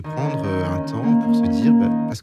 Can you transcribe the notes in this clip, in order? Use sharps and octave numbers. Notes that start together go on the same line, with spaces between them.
D#3
C#4
D#3
C#4
D#3
A#3
A#3
C#4
A#3
D#3